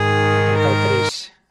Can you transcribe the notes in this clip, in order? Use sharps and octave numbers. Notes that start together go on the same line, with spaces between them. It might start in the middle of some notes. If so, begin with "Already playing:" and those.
Already playing: G#2 D#3 G#4
A#4